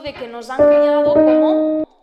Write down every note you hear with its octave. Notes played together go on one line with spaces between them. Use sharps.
D4
D4
D#4